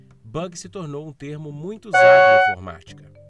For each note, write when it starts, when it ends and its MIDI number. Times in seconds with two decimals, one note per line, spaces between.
1.94 2.38 73
1.94 2.52 78